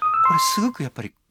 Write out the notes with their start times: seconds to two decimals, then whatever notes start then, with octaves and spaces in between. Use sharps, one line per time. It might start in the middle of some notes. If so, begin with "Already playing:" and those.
0.02 D#6
0.14 E6
0.25 C6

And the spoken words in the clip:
これすごくやっぱり